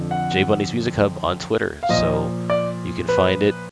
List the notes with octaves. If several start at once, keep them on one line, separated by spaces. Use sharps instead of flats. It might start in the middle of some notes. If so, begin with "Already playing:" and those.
Already playing: F2 D3 F3
F#5
F5
A#2 F3 D#5
D5
B4